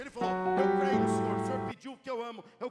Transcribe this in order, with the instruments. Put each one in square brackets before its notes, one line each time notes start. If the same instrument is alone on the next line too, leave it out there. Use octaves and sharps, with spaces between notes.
[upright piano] F#3 F#4
F#4
G3 G4
A2 A3